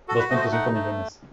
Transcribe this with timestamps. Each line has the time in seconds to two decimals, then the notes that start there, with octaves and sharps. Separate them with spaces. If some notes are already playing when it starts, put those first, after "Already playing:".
0.08 F#4 A4
0.19 B4
0.30 A3 D#5
0.36 C5
0.41 D#5
0.52 D#4 F#5
0.73 A3